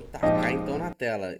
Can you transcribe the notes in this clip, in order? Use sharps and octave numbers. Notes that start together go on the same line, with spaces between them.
A#2 F3 G#3 D#4 G4 D#5